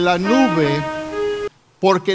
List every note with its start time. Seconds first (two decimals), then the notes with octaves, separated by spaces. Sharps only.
0.25 D#4
0.63 D#4
1.10 G#4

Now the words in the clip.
la nube, porque